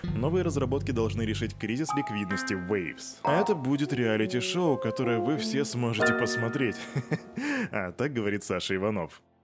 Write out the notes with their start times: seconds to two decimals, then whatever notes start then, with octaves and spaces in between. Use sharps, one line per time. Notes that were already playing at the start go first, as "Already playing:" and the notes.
0.04 G1 F3
1.89 G#5 D#6
2.31 C4
3.25 E2 A#2 A#5
3.86 F#4
4.21 F#3
4.65 C5
5.04 F4
5.36 A3
5.99 A#3 F#4 D#5 D#6 F6 A6